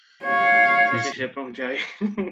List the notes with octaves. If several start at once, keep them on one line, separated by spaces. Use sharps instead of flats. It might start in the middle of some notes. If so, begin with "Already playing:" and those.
C#5 F5